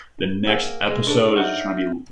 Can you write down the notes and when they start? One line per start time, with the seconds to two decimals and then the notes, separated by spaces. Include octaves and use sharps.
0.47 A#3 G#4 F#5 E6
0.87 G#3 E6
1.07 D4 G#4 A4 B4 C#5 C#6
1.36 D#4 E5 F#5 C#6 F6 G6